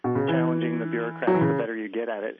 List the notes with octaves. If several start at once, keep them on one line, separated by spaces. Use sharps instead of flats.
B2
C#3
E3
F#3
E3
C#3